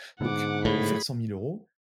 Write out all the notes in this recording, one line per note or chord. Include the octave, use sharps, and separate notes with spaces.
G#2 D3 B3 F#5 D6
A2 G#4 B5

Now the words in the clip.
Donc, pour faire 100 000 euros,